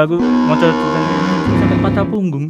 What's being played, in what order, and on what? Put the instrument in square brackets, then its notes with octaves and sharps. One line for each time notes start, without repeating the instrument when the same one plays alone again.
[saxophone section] D#2 [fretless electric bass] B3
[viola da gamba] F#2 E3
[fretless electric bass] D2 G#2 B3 [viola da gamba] C#3 E3 F3